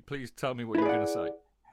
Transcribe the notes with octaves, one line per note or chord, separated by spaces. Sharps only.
E4 G#4 B4 D5 F#5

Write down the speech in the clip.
Please tell me what you were going to say.